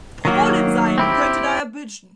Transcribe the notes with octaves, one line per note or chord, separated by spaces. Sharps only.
D#3 F#3 A#3
C4 E4 G4